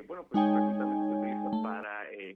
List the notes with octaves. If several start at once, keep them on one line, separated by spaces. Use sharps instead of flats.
G#3 D#4 C#5 G5 G#5
A3